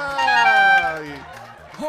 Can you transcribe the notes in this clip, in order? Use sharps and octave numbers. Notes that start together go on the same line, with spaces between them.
A#5
G#5
A#5
G5